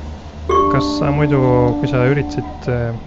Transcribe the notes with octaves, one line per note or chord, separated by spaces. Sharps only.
D4 G4 C#6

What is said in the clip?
kas sa muidu, kui sa üritasid,